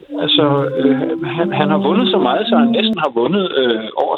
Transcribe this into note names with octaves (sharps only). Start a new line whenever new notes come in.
D4
C#3
C5
C4
E4
F4
G3
F#4
F5
A#3
A3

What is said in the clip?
altså, øh, han, han har vundet så meget, så han næsten har vundet øh, over